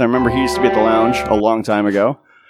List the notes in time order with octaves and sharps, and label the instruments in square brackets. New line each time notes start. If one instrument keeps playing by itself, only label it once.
[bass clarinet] D2 [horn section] C5 G5 B5
[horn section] G3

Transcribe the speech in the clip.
I remember he used to be at the lounge a long time ago,